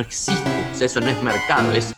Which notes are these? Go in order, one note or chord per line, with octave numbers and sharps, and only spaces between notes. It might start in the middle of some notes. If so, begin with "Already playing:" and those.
C#3 G4 F#5
C3 C#4 E4
D4 G#4
F#5 B5 C6
A2 A#3 F4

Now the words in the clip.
existe. O sea, eso no es mercado, es